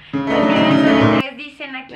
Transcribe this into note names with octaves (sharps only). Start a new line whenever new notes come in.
C#3
A3 D#4
D4
F#3
C#3 D#4
C#3
D#4
A3
A#2